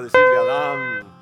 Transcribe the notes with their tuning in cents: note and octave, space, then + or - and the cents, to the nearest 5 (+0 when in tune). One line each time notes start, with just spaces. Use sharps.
C5 -45